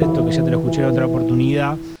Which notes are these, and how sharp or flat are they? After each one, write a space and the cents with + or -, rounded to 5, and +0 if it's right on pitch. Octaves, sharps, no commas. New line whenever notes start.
E3 -20
E3 -10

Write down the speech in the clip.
esto, que ya te lo escuché en otra oportunidad,